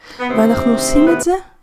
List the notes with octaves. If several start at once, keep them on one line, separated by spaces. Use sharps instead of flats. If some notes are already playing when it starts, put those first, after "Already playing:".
B3
D2 C3 D#3 C4
C4
B3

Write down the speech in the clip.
ואנחנו עושים את זה